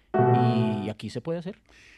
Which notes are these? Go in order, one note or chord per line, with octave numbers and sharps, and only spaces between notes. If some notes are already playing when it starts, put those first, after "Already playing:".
B2 A3 F#4